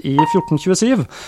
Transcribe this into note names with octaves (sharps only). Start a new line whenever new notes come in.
A#5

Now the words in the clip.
i 1427,